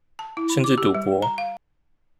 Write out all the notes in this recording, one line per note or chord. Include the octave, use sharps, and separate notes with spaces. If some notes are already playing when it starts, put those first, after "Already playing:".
A5
E4
B5
D6
G4
G3
A#5
F5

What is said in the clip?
甚至赌博。